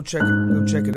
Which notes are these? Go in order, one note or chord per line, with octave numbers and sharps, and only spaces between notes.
G#2 F#6
G#2